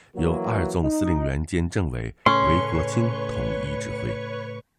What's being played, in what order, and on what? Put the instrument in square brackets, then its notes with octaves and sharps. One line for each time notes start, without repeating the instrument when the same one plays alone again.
[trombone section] E3 F#3 A#3 F#4
D#4
[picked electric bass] A2 C#3 A3 [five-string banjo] C#4 [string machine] B4 C#5 C#6 [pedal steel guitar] C6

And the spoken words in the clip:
由二纵司令员兼政委韦国清统一指挥。